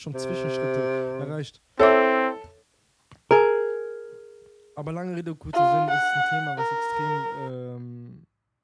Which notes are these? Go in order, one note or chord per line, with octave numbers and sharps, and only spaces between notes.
C3
C4 E4 A4 C#5 E5 D6
G#4 A#4
F4
F#5
A#4